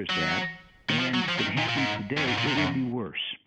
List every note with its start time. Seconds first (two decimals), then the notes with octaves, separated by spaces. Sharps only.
0.10 F#3
0.89 D#3
0.99 F3
1.14 F#3
1.29 F3
1.39 D#3
1.58 A#2
1.69 A#2
1.78 G#2
2.17 F2
2.28 G#2
2.38 A#2
2.47 C3
2.58 F#2